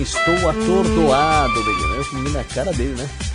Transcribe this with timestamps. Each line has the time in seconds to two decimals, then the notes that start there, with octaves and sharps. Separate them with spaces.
0.14 E5
0.53 A3
1.16 D6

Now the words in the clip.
Estou atordoado, menino. Eu comi na cara dele, né?